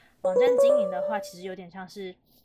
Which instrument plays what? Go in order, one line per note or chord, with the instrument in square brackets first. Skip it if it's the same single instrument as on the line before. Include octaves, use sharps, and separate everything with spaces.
[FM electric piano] C#5
B4
B4
C#5
D5